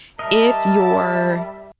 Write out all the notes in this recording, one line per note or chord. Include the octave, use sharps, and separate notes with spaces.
G3 A#4 D#5 E5 A5